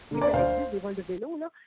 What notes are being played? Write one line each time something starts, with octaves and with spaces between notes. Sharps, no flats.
D3 A#3
D5
D2 C5 F5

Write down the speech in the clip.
Oui, ça existe des vols de vélo, là,